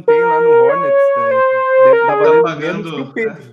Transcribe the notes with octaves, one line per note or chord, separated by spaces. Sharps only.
A#4
C#5
C5
A#4
G#4
A#4